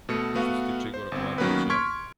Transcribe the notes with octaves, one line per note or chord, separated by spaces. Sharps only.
B2 A3 C#7
A3 B3 F#4 F5
C5
G1 C4
D#3 F#3 A#3 B3 C#4 B4
C6 C#6 F6 G#6 B6 D7